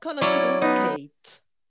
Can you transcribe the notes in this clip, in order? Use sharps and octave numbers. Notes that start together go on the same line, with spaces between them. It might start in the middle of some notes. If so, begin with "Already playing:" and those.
F#3 C#4 E4 D5
B3 D#4